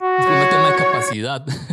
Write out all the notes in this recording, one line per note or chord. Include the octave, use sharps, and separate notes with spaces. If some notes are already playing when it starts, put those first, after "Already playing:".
Already playing: F#4
C#5